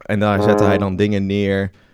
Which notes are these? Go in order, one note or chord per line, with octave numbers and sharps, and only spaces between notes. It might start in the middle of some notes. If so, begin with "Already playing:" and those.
G#2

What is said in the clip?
En daar zette hij dan dingen neer.